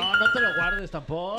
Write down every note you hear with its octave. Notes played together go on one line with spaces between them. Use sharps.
F#7
F6
F6
G#6